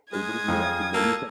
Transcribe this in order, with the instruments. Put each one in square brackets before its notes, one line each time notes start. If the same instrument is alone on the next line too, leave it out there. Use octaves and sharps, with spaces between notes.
[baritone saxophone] G#3 [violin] D#6 G#6
[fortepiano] F2 [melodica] G#4 F5
[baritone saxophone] A#3 [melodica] A4